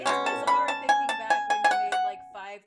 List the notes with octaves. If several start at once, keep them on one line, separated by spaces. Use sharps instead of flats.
B2 G#3 C#4
A5
B5
A5
G#5
A5
G#5
G#5
G#5
F#5
F#5